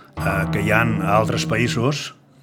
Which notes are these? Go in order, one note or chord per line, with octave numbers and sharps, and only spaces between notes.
D#2 E3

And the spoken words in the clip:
eh, que hi han a altres països,